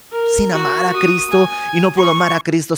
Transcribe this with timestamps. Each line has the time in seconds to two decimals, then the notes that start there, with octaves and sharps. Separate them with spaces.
0.12 A#4
0.51 F#4
0.96 D#6
1.31 G#5
1.97 C#6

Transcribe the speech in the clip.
sin amar a Cristo y no puedo amar a Cristo